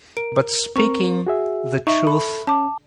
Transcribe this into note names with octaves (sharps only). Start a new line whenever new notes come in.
A#4 D7
C4 A#4 C#6
F#4 G#4 E5
D#4 E5 C#6
A4 B5
C#4 A5 D6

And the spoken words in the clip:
But speaking the truth